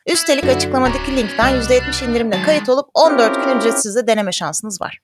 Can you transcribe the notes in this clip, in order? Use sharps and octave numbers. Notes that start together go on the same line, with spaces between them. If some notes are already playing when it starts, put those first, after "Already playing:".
E4
F#2 D3 D4 F#4
D1 C#4 D5 A#5 C#6
C2 B2 G3 B3 D4
D#3 F#3 G#3 A5
C4 C#4 E4 F4 G4 A#4